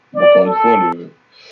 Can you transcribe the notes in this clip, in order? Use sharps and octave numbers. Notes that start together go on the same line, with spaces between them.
D5
A4